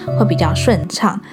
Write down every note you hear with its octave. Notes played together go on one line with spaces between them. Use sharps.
C3 D5 E5
F2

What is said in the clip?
会比较顺畅。